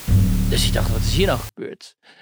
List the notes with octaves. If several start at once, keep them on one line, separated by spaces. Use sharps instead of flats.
D1 G2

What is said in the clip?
Dus die dacht, wat is hier nou gebeurd?